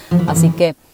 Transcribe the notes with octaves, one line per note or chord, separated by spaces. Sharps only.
F3
E3
D#3
E3